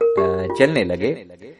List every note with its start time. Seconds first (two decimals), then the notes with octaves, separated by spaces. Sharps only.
0.01 A#4
0.17 G4
0.50 F4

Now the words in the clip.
चलने लगे